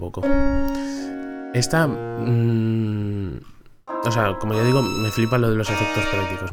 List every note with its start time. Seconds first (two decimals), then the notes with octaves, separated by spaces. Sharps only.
0.23 C#4 A#5
0.96 A#3 D#4 F#4
1.80 A#2
3.87 C4 D#4 E4
4.53 B3 D#4 F#4 E6
5.65 D#4 A#4 D5 F5 G#5